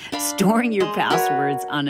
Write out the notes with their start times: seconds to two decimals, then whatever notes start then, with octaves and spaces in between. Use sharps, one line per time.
0.12 D4 F5 B5
0.80 G#3 C5 D#5
1.10 F#4 A#4 B4 C#5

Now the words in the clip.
Storing your passwords on